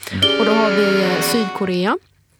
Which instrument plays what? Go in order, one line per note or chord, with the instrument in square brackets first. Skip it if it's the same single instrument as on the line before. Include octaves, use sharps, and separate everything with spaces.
[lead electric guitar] E2 D5 [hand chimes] C#4 G4 G#4 [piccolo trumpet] F6 [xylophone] G7
[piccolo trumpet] F#4